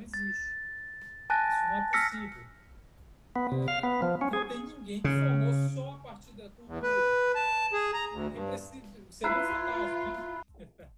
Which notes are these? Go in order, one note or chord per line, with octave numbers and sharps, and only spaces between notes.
A6
G#5 A5 F#6 A6 A#6
E6 F6 A#6 B6 C#7
B3
C3
F5
B3
F3
C#4
G#4
C#3
E2
B4
A5
G#4
A#5
D2
G2
E4 F4 B4 A#5 F#6 C7